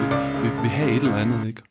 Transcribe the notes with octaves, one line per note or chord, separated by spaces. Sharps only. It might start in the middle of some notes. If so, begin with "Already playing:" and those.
Already playing: C#2 C#3 G#3
C#2 D5
C#3 G#3
C#2 A5
C#3 G#3
C#2